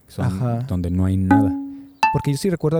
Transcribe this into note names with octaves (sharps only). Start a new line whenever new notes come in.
C#4
A5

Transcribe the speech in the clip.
son donde no hay nada. Porque yo sí recuerdo